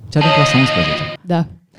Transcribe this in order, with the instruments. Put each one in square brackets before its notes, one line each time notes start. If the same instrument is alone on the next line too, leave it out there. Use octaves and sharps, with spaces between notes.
[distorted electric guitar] D#2 F3 [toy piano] C#5 A5 [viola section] D#5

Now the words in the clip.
cea din clasa 11 Da.